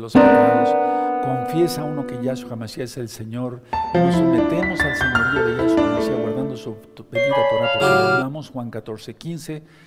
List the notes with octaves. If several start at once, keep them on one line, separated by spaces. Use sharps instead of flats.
B3 C4 D4 A#4
A5
F3
E4
D4
B6
A6
G6
F6
A4
E4
D4
A3
C#5 C7
D5 G#5 A5 B5
F5
C#3 F#3 E4 F#4 G4 F6